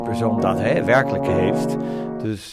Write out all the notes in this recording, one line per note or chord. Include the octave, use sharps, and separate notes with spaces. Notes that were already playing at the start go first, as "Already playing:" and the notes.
Already playing: A#2 E3 A#3 F#4
C#3 E3 A#3 D#4 F#4
E3 A#3 D#4 F#4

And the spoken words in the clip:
persoon dat hè, werkelijk heeft. Dus